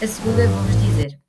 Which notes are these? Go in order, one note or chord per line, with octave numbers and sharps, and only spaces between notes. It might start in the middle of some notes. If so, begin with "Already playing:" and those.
G2
A1